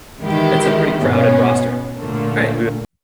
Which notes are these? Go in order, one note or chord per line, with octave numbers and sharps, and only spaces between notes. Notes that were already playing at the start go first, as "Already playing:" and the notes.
D#3 E3 G#3 E4 G4
G#2 B2 B3 C#4
A#2 D3 A3 A#3